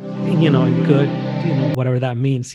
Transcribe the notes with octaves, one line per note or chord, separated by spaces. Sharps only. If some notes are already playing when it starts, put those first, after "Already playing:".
Already playing: C3 E3 G3 C4 D4
C3 D#3 G3
C#4 D#4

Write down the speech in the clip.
and, you know, and good, you know, whatever that means.